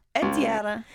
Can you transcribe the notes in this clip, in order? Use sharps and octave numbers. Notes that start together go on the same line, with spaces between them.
C#2